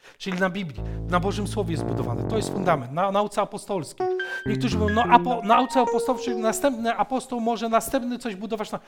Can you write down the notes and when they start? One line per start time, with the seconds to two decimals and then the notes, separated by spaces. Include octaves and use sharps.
0.78 A1
1.74 A#1
2.11 F#1
4.00 F#4
4.20 G6
4.46 C3
4.72 F2
4.88 G#6
5.05 F3
5.31 F5
5.51 A#5
5.87 A#4
6.28 F#4